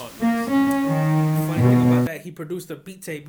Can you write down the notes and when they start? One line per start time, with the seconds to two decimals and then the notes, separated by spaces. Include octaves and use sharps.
0.21 A#3
0.51 C#4
0.87 D#3
1.59 B2